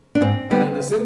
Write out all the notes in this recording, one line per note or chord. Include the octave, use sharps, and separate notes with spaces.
D4
G#2 C4
G3 B3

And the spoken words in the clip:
para nacer